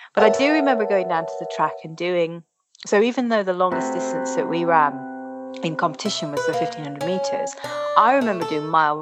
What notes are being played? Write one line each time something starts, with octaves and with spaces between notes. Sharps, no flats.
A#4 B4 C#5 E5 F#5 A5
C3 C4 F#4 B4
E5
B4
A#3
C#4
D4
A3
A4